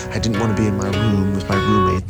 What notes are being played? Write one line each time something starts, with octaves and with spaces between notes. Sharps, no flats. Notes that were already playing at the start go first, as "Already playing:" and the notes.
Already playing: B2 F#3
B2 F#3
C#3 G#3 G#4
B2 F#3 F#4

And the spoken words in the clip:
I didn't want to be in my room with my roommate.